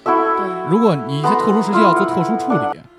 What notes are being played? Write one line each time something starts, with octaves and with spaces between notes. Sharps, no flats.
E4 F#4 A4 E5
B3 A4 A#5 C6
E4 F4 F5
F#5
D4 F#5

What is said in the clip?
对，如果你一些特殊时期要做特殊处理，